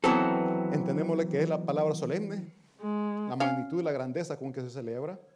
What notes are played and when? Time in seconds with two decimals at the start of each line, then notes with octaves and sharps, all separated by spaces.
0.04 D#3 E3 F#3 B3 C4 A4
2.81 G#3
3.40 C#4 F5